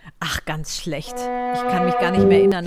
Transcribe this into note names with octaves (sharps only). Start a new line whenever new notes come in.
B3
G3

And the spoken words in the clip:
Ach, ganz schlecht. Ich kann mich gar nicht mehr erinnern.